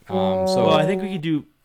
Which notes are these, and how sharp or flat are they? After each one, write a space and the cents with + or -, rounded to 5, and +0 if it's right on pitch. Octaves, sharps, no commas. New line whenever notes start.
F#3 +25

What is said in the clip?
Um, so well, I think we could do